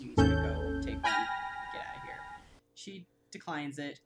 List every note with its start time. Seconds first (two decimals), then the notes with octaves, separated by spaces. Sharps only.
0.17 G#1 D#2 C#4 A4 G6
1.03 G5 G#5 B5 F6 A#6